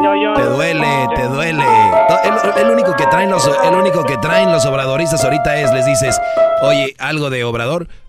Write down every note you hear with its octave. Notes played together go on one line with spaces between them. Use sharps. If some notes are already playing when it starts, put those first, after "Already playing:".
Already playing: D4
C#4
A#3
A#4
A4
E5 F5
D5
D5
C#5
A#4
D5
C#5
D5
E5
F5
E5
F5
E5
E5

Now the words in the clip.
no, yo te no- duele, te duele. El único que traen los el único que traen los obradoristas ahorita es les dices, "Oye, algo de obrador."